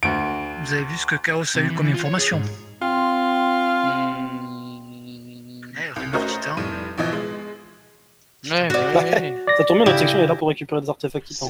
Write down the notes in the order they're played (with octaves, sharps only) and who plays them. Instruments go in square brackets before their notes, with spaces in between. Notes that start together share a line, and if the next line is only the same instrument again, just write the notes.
[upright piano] D2 D7
[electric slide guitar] C3
E3
F4
C#5
G#4
G#2
[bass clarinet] C4 [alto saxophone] F4
[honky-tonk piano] C2
A3 C#4 F#4 A#4 C5 D#5
F1 A2 G3 D#7
A1 B2 E3 F3 D#5 G#6
G#3
[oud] F#4 D5
[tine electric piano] D5 A#6
[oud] C#3 E4 G4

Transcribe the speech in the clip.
vous avez vu ce que Chaos a eu comme information. Hmm... Eh, rumeur titan. Ouais, ouais, ouais, ouais. Ça tombe bien, notre section est là pour récupérer des artefacts titans.